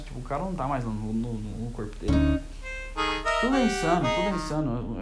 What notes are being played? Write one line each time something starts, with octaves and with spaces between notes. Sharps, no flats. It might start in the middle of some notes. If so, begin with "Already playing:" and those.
D2 C#4 D#4
C5
D#3 G#4 A4
A#4 D#5 E5
G4 F#5
D#4 G#4 D#5
D#3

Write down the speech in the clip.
Tipo, o cara não tá mais no, no, no corpo dele. Tudo é insano, tudo é insano.